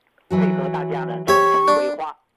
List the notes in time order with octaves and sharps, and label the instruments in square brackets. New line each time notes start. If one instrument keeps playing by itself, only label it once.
[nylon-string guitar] E3 F#3 F#4
[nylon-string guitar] G4 C5 [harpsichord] C#5 E5 [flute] C#6
[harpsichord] D4